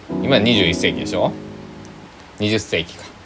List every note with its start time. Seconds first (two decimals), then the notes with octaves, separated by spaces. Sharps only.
0.09 F#2 D#3 F#3 B3 E4
0.53 F#2 D#3 F#3 B3 E4
0.96 G#2 D#3 F#3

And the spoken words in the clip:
今21世紀でしょ？20世紀か。